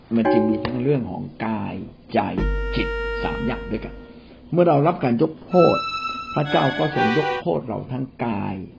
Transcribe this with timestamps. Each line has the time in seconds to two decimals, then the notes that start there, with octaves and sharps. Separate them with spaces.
0.25 D#4 F#4 C#5 G5 G#5
2.38 G1 A#4
5.54 E6
6.47 D4 F#5 G#6
6.94 F#4 G4 B4 G5